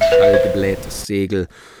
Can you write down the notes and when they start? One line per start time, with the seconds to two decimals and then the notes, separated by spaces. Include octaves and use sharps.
0.01 E5
0.12 B4
0.23 E5
0.34 C5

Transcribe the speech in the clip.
schallgeblähtes Segel.